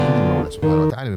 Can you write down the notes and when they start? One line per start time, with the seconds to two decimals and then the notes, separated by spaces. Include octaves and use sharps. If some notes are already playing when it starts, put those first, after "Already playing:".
Already playing: A#2 D3 F#3 B3 D4 F4
0.62 D#3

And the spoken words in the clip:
عند المولى سبحانه وتعالى